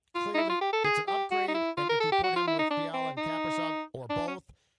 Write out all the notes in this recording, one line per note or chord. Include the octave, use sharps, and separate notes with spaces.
F4
D#4
E4
F4
G4
A4
G#4
G4
F#4
D#4
E4
F4
A#4
A4
G4
F#4
F4
E4
D#4
D4
C4
D#4
D4
C#4